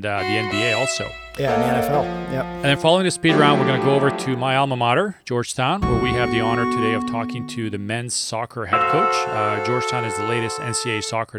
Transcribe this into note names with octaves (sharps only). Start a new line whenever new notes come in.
F#4 C6
E5
A#3 A4 C#5 D#5 F5 F#5
F3
F3 F#3 A3 D4 E4 G4
D3 B3 F#4 C#6
F#4 A4 C5 F5 E6